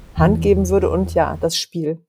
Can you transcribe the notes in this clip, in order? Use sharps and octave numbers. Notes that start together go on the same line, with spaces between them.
E2 E3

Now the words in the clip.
Hand geben würde. Und ja, das Spiel.